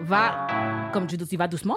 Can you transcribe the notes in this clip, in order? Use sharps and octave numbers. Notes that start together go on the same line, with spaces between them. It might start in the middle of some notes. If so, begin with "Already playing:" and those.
Already playing: D4
C#3 F#3
A2 F#3 E4